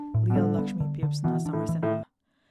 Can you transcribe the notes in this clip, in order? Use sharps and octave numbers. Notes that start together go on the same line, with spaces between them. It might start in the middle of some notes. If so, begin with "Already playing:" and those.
Already playing: D4
A2
B2
D3 G3
B3
D3
D3
B2 E3
D4
A2
E3
A2